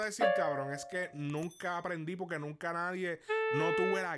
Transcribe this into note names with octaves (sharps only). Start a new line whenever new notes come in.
C#5 D5 F5
A4